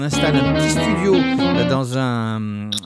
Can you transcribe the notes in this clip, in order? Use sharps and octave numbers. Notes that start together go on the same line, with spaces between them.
D2 D3 C#4
C#4
D#2 D#3
D#4
E2 E3 D#4
C#4
C4
F2 F3 C#4
D4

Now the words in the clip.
installe un petit studio euh, dans, un,